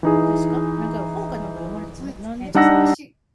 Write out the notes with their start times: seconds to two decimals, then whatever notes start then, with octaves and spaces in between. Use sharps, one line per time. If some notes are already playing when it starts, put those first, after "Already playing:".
0.03 E3 D#4 G#4
2.54 G3 D4 D#4 F#5 E6 A#6